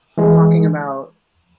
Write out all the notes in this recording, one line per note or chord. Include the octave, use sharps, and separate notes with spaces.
E3 G#3